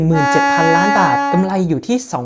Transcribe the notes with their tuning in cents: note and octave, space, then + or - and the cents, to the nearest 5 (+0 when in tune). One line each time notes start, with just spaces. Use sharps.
C#4 +25